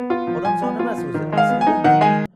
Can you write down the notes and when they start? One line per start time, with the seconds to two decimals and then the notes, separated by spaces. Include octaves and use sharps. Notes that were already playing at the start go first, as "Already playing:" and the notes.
Already playing: B3
0.10 F4
0.27 F3
0.45 F3 G#5
0.62 B3
0.79 F4
0.97 F3
1.14 D#3
1.32 G#3
1.37 F5
1.49 B3
1.61 G#5
1.67 D#4
1.84 D#3 F#5
2.01 G#3 G#5